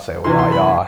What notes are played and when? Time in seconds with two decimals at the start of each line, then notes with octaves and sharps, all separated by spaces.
0.24 E2 C3 E3 C6
0.39 C6
0.52 B5